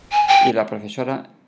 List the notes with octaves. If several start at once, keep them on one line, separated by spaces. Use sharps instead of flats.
G#5
G5